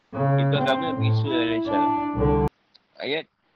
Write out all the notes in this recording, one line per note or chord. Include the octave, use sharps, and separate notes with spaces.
C#3
C4
A2
E4
D4
C2 D3